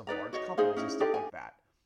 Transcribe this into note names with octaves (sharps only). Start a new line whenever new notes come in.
D#4 B4 D5 A#5
F#4 C#5 D#5
D#4 G#4 C5 F5
C#4 D#4 E4
D4 D#4 G4 A4
G#5